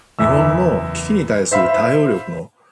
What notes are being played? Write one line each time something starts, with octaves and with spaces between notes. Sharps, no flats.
F#1 E2 E5 E6
C5 E5 F5 B5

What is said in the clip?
日本の危機に対する対応力の